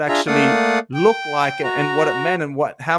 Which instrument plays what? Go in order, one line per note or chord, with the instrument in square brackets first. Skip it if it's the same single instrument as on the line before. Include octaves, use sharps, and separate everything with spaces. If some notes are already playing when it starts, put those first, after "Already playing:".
[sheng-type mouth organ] D4 F4 G#4 E5 A#5
A3 A#3 D5 F5 F#5 D#6
G5
F#4 A#5